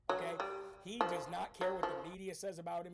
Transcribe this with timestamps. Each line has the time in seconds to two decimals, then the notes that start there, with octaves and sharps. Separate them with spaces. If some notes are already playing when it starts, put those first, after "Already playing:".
0.09 F#3
0.40 G3
1.01 F3
1.61 F#3
1.83 F3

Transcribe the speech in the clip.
Okay. He does not care what the media says about him.